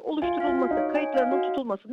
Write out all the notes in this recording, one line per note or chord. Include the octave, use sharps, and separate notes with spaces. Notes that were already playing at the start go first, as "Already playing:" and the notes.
F4 G#5
F5
F4
F#4
D#4
C#5
G#5
F5
F#4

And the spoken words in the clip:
oluşturulması, kayıtlarının tutulması